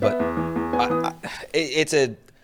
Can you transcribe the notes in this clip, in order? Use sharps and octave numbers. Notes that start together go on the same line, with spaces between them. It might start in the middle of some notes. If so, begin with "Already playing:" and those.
B3 E5
E2
E3
E2
B3 G#5
E3 D#6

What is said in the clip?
But I, I, it's a